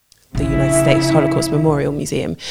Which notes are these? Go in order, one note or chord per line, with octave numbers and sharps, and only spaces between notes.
A#1 C#3 E4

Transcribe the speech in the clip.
the United States Holocaust Memorial Museum.